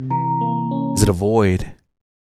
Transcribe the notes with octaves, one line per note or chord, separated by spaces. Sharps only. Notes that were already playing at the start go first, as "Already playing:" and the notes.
Already playing: C3
E3 A#5
A#3
C#4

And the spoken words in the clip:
Is it a void?